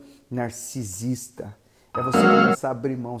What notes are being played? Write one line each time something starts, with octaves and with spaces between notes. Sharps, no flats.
D#6
F#3 G#3 A#3 F5 E6